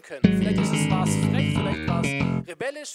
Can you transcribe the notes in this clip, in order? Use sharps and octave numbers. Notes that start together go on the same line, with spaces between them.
G#1 F#3 G#3
G2
G#1
D3
G#1
G2
G#1
D3
F1
D#2
F1
C#3
F1